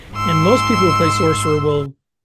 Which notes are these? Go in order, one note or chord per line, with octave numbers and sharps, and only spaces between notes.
G#2 C6 E6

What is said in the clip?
And most people who play sorcerer will